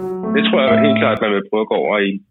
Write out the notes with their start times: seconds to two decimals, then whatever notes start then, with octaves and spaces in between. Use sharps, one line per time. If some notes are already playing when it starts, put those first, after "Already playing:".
Already playing: F#3
0.23 A3
0.67 A2 E5